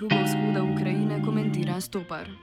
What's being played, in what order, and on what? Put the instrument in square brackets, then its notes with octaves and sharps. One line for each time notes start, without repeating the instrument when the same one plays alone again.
[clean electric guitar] D3 G#3 D#4 F#4 G4 F5